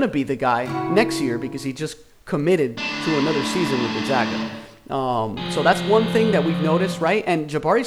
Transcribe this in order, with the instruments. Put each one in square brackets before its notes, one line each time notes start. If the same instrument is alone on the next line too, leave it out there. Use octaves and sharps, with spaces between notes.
[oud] C#3 E4 F#4
[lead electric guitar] A2 D4
F3 G#4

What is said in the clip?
to be the guy next year because he just committed to another season with Gonzaga. Um, so that's one thing that we've noticed, right? And Jabari